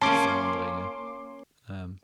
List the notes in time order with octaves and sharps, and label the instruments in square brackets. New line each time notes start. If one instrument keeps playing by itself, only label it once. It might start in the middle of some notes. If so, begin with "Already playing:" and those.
[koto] A#3 C#4 [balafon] A5 [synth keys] C6 D6